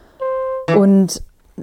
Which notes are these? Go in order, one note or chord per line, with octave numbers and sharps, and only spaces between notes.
C5
E3